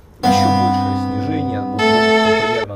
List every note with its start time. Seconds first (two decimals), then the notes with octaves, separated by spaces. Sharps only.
0.24 G2 B3 C4 F5
1.79 A3 A4